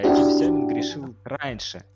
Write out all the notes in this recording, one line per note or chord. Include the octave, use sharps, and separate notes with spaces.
D4 E4 F#4 G4